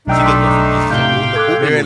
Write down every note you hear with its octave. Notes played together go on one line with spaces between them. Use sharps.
B1 A3 D4 D#4 G5 E6
C6 D6 B6
A2 C3 F5 G5 G6 G7
A4 D6 F#6 G#6